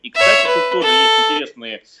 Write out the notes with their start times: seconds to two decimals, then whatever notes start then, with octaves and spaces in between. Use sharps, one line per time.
0.16 C#5 E5
0.47 B4
0.82 A4